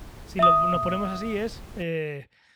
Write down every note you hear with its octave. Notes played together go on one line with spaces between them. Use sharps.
E5 D#6